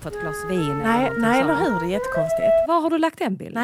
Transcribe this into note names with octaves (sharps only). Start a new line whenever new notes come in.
G#4
A4
A#4
B4
C5
E5
E5
E5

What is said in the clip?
på ett glas vin. eller nej, någonting nej, eller hur? Det är jättekonstigt. Var har du lagt den bilden?